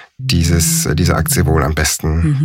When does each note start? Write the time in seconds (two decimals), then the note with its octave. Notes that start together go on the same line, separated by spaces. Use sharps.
0.19 C3
0.38 D3
0.56 E3
0.87 D3
1.00 C3
1.11 E3
1.18 D3
1.27 C3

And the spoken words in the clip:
dieses, diese Aktie wohl am besten mhm.